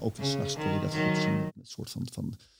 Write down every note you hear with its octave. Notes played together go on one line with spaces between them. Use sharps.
C#3
D#3
D#3 F#3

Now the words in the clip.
Ook s'nachts kon je dat goed zien met, met soort van, van